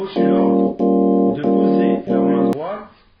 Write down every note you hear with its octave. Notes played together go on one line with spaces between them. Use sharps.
G3 A#3 C#4 F4
G3 A#3 C#4 F4
G3 A#3 C#4 F4
G3 A#3 C#4 F4